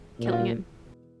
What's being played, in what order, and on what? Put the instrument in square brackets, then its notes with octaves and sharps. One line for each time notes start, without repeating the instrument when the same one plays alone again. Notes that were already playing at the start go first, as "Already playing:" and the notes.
[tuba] A#2
[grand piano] F#4
F4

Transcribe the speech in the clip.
killing him.